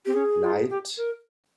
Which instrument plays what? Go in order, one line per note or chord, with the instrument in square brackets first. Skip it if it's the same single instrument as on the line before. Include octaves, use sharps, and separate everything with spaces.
[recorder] C4 [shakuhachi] G4
[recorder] C#4 [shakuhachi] G#4
[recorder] F4
G4
A#4